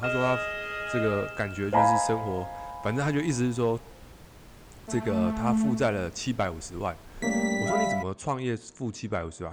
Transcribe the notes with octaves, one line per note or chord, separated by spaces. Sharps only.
G#4 D#5 F6 E7
C5 D#5 F5 G#5 A#5 B5
A3
G3 A3 A#3 C#4 B6
E5 F5 B5